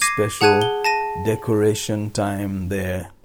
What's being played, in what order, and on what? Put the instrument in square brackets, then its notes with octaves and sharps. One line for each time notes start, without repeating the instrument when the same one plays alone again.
[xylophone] D6 G#6 A#6 C7 D#7
G#4 F#5 A5 F#6 G#6 D#7
G7
A5 A#6 D#7